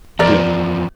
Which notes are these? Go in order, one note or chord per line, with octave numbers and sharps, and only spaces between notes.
E2 F3 A#4 D5 A#5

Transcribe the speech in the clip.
对，